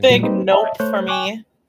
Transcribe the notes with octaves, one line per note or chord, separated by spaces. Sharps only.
A#2 F#3 G3
A#3 C4 D#4 G4 B4 C5
C#5 D#5 E5 A5
A3 C5 C#5 F#6 G6
G5 G#5 C#6 D6 F#6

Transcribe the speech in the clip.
Big it. nope for me.